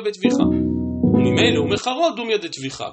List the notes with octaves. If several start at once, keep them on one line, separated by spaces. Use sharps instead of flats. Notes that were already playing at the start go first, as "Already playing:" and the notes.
B3
C#4
E2 B2 F#3 D#4
G#2 D#3 F#3 B3
B3
C#4
E4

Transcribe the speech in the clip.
בטביחה. וממילא הוא מחרו דומיה דטביחה.